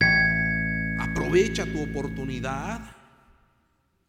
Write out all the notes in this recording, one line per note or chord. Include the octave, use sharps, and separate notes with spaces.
A1 G#6 B6 C#7